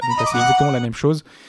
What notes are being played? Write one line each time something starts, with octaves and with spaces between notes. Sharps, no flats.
A#5
B5
D#5
D6
F#5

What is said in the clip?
Donc là, c'est Mm. exactement la même chose.